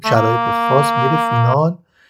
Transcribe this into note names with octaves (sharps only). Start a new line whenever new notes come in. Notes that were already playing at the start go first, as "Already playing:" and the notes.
A3
A#3